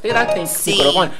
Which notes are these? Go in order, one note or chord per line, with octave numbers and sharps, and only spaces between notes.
C3 D#3 F#3 A#5
G#5
D#5
C#5